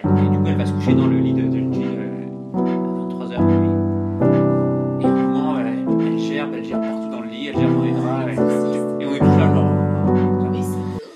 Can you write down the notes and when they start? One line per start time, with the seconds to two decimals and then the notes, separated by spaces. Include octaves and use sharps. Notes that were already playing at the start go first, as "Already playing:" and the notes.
0.04 G2 D3 F#3
0.87 C3 E3 A3 C4 F#4
1.71 G3 B3 E4
2.54 F#3 B3 E4
3.37 G2 E3 B3 E4
4.20 C3 E3 G3 D4
5.03 G3 C4 G4
5.86 E3 A3 E4
6.71 A3 E4 A4 E5
7.54 C3 E3 B3 E4 G4
8.36 A3 D4 F#4 B4
9.20 G2 D3 F#3 B3 D4
10.03 G2 F#3 B3 F#4